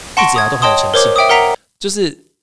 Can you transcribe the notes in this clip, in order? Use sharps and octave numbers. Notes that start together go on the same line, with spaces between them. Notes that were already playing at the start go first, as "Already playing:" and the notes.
F#5 A5 C6 C#6 A#6 D7
D#6 G#6
C#5 D#5 G5 A5 C6 D#6
A#4 C5 C#5 D6
E5 G5 D6 D#6
A#4 F#5 A#5 B6 D7 F7